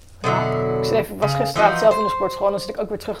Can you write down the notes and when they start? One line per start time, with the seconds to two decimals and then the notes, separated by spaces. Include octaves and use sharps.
0.24 B2 D3 F#3 E4
1.22 C#3
1.56 E3 F3 D#4 F#4
1.91 C5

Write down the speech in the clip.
Ja, ik even, was gisteravond zelf in de sportschool en dan zit ik ook weer terug